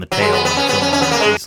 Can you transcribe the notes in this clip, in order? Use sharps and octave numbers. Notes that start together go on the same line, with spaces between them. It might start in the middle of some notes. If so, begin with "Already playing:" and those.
F#3
G#3
B3
B3
C#4
B3
C#4
C#4
B3
A#3
G#3